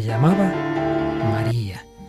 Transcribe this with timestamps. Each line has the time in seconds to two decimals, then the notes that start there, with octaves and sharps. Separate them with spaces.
0.09 G3 E4 G4
0.31 D3 E4 G4
0.53 D3 F4 A4
0.75 D2 E4 G4
0.93 F4
0.99 D2
1.10 E4
1.20 D2
1.25 F4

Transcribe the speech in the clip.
llamaba María,